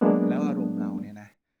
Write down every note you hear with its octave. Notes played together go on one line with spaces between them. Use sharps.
F#3 G#3 A#3 B3 D4